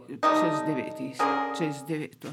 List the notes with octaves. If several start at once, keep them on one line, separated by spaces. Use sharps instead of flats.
G3 A3 D#4
D3 C#4 G#4 A#4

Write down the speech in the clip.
49. 49.